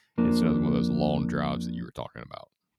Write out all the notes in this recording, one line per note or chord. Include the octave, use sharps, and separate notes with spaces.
F2 F3 A#3 D4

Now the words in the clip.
It's another one of those long drives that you were talking about.